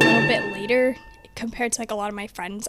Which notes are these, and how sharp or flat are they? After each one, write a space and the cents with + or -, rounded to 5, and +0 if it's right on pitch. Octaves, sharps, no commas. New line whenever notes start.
A5 +40